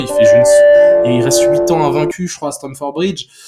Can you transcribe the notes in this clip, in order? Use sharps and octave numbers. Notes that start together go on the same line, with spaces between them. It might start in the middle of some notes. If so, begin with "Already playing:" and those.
Already playing: G4 C5
D4
G4
D4
D4
F3
A3
F3
D4
F3
A3
F3
F4